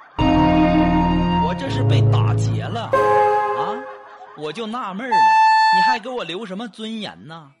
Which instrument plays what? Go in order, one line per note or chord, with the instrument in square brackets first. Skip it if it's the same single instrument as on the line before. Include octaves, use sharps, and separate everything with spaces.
[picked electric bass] D#1 C#3 C4 [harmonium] F3 [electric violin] D#4 [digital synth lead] A#5
[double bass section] A1 C#3 E3
[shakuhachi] G#4 [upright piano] C5
[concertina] A5